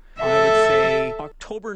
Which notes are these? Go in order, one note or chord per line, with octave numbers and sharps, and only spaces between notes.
A4 E5